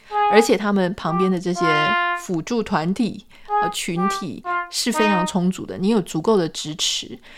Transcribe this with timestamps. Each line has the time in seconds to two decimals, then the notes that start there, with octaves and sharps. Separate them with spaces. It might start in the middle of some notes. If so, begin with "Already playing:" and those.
0.11 G#4
1.07 G4
1.56 F4
3.49 G#4
3.97 G4
4.45 F4
4.94 D#4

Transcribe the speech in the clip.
而且他们旁边的这些辅助团体。呃，群体是非常充足的，你有足够的支持。